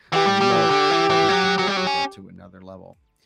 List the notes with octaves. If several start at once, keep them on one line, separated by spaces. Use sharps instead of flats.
E3 G4
G3
G3
F#3
E3
D3
E3
E3
F#3
F#3
G3
F#3
C#4